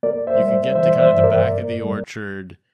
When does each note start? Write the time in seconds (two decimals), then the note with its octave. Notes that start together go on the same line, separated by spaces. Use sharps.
0.03 A#3 A#4 D5
0.27 C5 E5
0.40 G3
0.75 E3 C5 E5
0.95 D5
0.99 C5 E5
1.11 G2
1.24 A#4 D5
1.47 A#3
1.84 G3